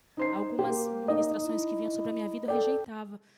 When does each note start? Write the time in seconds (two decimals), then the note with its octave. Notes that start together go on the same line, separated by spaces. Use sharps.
0.17 D#4 C5 C7
0.59 A#3 G4 C5 G5
1.08 D#4 D#5
1.44 E4
2.48 A4 D5 G5